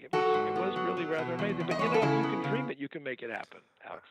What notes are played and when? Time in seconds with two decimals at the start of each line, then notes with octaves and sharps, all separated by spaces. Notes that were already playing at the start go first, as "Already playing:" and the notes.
0.13 F#3 F#4 A4
0.34 G#2
0.56 B3
0.76 F#3
0.97 F#3
1.18 B2
1.39 E2
1.60 E2
1.71 D#5
1.79 G#3 C#5
1.86 B4
1.94 A4
2.02 C#3 E4 G#4
2.23 B3
2.44 C#3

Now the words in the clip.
It was it was really rather amazing. But you know, if you can dream it, you can make it happen, Alex.